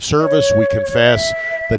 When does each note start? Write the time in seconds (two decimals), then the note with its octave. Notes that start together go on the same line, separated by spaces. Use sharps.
0.19 D#5
0.24 C#5
1.03 E5